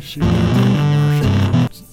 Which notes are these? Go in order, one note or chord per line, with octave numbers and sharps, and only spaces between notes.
E2 A2 F3
B2 G3
D3
G2 C3
B2 E3 B3